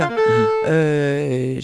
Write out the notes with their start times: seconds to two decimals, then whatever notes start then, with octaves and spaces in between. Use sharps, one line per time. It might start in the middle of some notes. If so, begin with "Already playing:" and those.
0.01 F4
0.09 A#3
0.17 A4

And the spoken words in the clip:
Mhm.